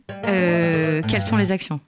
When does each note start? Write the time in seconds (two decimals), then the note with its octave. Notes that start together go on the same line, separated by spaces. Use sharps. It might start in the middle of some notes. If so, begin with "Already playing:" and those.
0.09 G3
0.23 A#3
0.38 C#4
0.48 D4
0.53 E4
0.62 G3
0.73 D3
0.83 E3
1.03 A2
1.12 G2
1.27 A2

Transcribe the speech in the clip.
Quelles sont les actions?